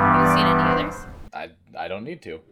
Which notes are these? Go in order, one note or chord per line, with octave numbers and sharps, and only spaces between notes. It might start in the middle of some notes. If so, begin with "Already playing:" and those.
Already playing: G2 E3 G3 B3
D5
C5